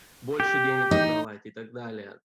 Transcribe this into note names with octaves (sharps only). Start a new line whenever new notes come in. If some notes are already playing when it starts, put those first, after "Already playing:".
G4
D#4